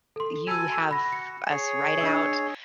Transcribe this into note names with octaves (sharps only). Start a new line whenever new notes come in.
A4 C6
F#4 A4 G#5 E6
F#4 B5 A#6
C#7
G#4 C#5
D4 D#5 E6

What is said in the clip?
you have us write out